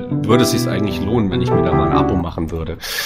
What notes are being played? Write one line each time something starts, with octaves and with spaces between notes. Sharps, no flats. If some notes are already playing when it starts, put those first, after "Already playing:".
Already playing: B3
D3
B3 E4 G4
B2
G3
E2
B3
B2
A4
E3 E4 G4
D2 E4 G4
C#3 D4 F#4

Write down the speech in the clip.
würde es sich eigentlich lohnen, wenn ich mir da mal ein Abo machen würde.